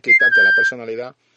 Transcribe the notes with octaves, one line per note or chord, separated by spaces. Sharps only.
C7
G#6
G6